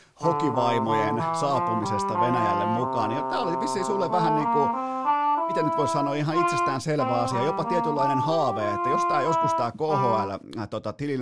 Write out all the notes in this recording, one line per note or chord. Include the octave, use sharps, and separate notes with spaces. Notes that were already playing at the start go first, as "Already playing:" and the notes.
D3
C3
D3
E3
F3
G3
F3
C3
C3
A3
A#3
C4
D4
E4
F4
C4
G3
A#3
D4
G4
F4
E4
G3